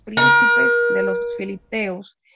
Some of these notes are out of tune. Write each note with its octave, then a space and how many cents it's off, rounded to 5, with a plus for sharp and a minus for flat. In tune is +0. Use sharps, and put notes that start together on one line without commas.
A#4 +35